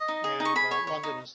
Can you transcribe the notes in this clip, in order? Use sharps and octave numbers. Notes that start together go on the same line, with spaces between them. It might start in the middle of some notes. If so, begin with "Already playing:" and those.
Already playing: D#5
D#4
G#4
D#4
C#6
G#4 B5
C#5
C#5
D#4